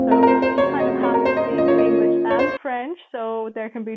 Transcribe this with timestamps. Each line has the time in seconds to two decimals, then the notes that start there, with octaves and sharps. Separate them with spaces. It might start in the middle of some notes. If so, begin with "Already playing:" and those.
Already playing: A2 A3 C4 F4
0.11 A#4
0.23 A#4
0.27 C5
0.42 C5
0.57 F2 C#3 A3 C4 F#4 C#5
0.80 D#5
1.03 C#5
1.14 A#4
1.25 C5
1.37 D#5
1.48 D#3 A#3 C#4 F4
1.58 D#5
1.68 C#5
1.78 D#5
2.30 C#5
2.39 C5